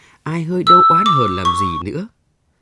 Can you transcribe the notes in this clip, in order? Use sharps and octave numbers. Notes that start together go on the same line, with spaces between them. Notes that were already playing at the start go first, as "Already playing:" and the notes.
E6
D6
C#6